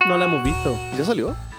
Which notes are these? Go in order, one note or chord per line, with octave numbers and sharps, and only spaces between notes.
F#4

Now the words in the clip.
No la hemos visto. ¿Ya salió?